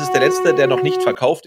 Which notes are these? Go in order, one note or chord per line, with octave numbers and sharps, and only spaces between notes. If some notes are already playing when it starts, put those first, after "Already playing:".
Already playing: F#4
F#4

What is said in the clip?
ist der letzte, der noch nicht verkauft